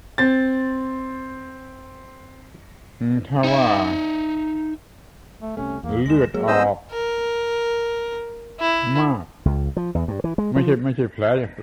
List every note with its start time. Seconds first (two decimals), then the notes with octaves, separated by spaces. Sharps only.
0.18 C4 A6
3.44 D#4 E5
5.42 A3
5.57 C2 C3 A3 C#4
5.83 E2 A#3
6.06 D#2 G#3 A#6 E7
6.34 F#3 G#3 A#3 G#4
6.48 G3 B3 C4 B4 C5 D#5 E6
6.92 A#4
8.60 E4
9.45 C#2
9.77 F3
9.95 E2
10.08 G2
10.24 E3
10.38 G#3
10.56 F3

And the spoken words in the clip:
ถ้าว่าเลือดออกมากไม่ใช่ไม่ใช่แผล